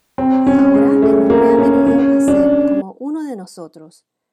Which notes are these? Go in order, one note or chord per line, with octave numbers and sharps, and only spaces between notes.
C4
C#4
G#3
A3
A#3
C#4
C#4
D4